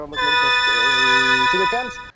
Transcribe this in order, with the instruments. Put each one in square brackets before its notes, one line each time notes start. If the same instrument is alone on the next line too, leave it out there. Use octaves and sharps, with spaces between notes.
[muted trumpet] B4 [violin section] D#6 A6